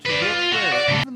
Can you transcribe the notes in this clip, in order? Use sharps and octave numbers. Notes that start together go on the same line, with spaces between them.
B4 D5
F4
F#4
D5
C#3 A3